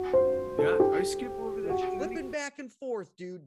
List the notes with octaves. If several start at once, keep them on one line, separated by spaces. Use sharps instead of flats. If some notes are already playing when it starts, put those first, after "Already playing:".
Already playing: F#4
C5
A4
G4
F#4